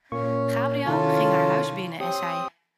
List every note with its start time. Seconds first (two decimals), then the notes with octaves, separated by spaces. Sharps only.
0.12 A#2 A#3 C#4 C#6
0.86 C3 D#3 C#4 E4 F4 A4
2.00 C4 G4 C#5 G5 D#6